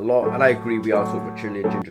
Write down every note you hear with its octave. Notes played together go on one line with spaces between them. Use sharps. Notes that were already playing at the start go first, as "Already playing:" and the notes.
A2 F#3 A3
A2 F#3 A3
A2 F#3 A3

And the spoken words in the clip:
lot, and I agree we are talking about chili and ginger